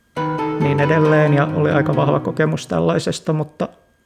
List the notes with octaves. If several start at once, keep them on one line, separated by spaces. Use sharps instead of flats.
D#3 B4
D#3 A4
G2 A4
A4
D#3 B4
D#3 C5
D#3
G2
D#3
B2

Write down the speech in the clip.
niin edelleen. Ja oli aika vahva kokemus tällaisesta, mutta